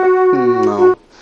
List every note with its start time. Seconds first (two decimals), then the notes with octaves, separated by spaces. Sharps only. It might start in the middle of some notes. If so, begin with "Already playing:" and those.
Already playing: F#4
0.78 F#4